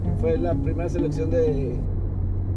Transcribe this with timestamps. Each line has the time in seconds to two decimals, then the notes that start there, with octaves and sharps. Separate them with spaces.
0.04 D2 C#3 F3
0.19 A#3
0.36 C4
0.51 D2 C#3 C#4
0.98 F#2 D3 D4
1.15 C#4
1.31 C4
1.47 F#2 D3 C4